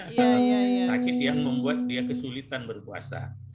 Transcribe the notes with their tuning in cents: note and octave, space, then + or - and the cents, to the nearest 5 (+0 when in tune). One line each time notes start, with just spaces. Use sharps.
B3 +5